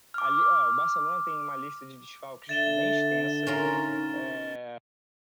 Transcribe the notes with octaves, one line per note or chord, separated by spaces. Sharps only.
D6 F6
D3 E5 A6 E7 G7
C#4 D#4 F4 A#4